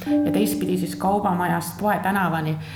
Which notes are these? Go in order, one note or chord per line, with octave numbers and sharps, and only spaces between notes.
D4 D5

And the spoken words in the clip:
ja teistpidi siis Kaubamajast Poe tänavani.